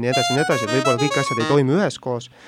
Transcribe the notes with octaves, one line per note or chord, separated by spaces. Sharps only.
F5
F#5
C#5
D#4
E5
G#4
C#5
C#6
D#3